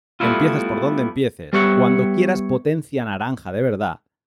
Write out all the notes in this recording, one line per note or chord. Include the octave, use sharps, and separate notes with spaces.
G3 A3 B3 E4 F4
G3 B3 G4 C#5 E5 F#5